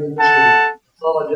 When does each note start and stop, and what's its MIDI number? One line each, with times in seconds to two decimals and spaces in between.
0.19 0.71 69
0.19 0.71 78
0.19 0.71 81